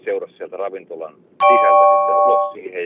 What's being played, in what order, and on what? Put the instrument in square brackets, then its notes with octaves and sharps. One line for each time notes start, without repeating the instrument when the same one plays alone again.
[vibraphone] D5 G5 C#6